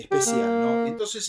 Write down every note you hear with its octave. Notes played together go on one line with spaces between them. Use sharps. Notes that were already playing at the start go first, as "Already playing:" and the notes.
G4
A#3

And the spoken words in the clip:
especial, ¿no? Entonces,